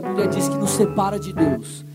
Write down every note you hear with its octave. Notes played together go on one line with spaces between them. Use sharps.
B3 F#4
G#2 E3 F#3 A3 C#4 F6
C#4
G2 B3 C#4 G4
D#2 E6
C#2 F#2 A2 G#4 E5 A5